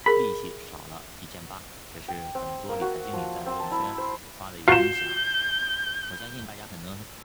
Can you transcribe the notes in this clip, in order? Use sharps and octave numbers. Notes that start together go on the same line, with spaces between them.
G#4 A#4 B5
G5
C4
A#3
F#4
F3
C4
A5
E4
C5
F4 F#4 G6 C7 E7